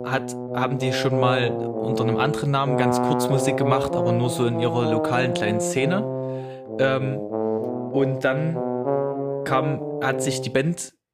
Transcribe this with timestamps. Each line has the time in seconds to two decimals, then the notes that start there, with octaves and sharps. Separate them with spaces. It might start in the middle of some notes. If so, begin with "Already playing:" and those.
Already playing: B2
0.49 B2
0.79 C3
1.10 C3
1.42 A#2
1.73 A2
2.66 B2
3.28 C3
3.59 C#3
3.90 F3
4.21 E3
4.52 E3
4.82 D#3
5.13 F3
5.44 F3
5.75 C3
6.68 A2
6.98 G#2
7.30 A2
7.60 B2
7.91 C3
8.22 C3
8.54 B2
8.85 C#3
9.15 C#3
9.47 D#3
9.78 D3
10.09 C3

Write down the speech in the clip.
hat, haben die schon mal unter einem anderen Namen ganz kurz Musik gemacht, aber nur so in ihrer lokalen kleinen Szene. Ähm, und dann kam, hat sich die Band